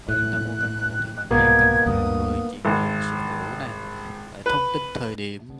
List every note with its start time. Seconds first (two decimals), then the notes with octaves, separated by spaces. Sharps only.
0.09 A2 F#6
1.31 C2 G#2 B2 A#3 B3 G#6
1.86 D2 G2 D3 D#6
2.65 G#1
4.46 B4